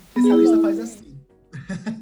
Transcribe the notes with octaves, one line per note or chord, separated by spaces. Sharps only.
B3
G#4
E4